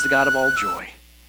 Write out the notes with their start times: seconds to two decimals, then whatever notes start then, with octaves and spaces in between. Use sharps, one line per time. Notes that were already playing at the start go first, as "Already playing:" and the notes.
Already playing: F#6
0.57 E6